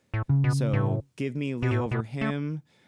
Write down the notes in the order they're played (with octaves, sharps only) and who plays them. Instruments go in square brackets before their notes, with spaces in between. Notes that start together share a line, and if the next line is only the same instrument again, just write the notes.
[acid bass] A2
[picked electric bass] C#3
[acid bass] B2
A2
B2
A2
B2
B2
A3